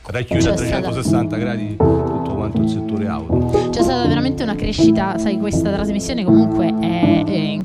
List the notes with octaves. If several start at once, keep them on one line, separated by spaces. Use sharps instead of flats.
F2 E3
G#2 E3
E2 C3 E3 A4
A2 E3
E2 B2
G#4
F4
F2 D3
A2 E3 E4
F2 E3
A2 E3
G#2 E3 D4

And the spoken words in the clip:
racchiude a c'è 360 stata- gradi tutto quanto il settore auto. C'è stata veramente una crescita, sai, questa trasmissione comunque è, è in